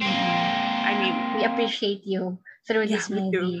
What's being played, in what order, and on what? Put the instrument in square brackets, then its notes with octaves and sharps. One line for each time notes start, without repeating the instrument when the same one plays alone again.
[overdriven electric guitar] A#3 C4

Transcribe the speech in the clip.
Mm-mm. I mean, We appreciate you through Yeah, this movie.